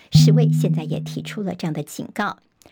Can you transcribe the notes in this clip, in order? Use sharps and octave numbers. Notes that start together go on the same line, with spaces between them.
D#3 B3